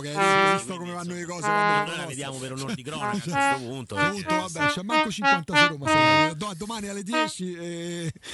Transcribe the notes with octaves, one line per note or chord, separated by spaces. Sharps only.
G3
G#3
G#3
C#4
D4
D#4
D4
D#4
C#4
D4
D#4
D#4